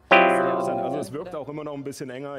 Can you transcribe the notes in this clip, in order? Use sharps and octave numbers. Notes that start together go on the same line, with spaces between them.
F#3 C4 E4 F4 G4 D#5